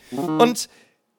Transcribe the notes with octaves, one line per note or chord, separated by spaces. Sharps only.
B2
C#3
F3
D#3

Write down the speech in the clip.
Und,